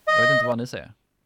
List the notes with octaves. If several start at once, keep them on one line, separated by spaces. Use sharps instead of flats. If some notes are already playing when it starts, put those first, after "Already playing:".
D#5